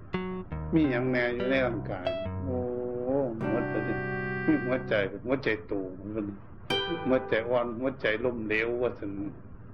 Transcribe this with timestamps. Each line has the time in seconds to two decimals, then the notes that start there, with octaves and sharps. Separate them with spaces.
0.14 F#3
0.52 D#2
0.84 C3
1.40 G3
1.57 C2
2.07 E5
2.25 F#2
3.41 C2 G3 D4 F#4 G4
6.70 G4 A4 B4 G5